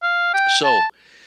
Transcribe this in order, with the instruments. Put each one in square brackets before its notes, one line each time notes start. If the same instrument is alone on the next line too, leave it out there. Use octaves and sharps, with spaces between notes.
[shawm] F5
G5
A5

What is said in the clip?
So,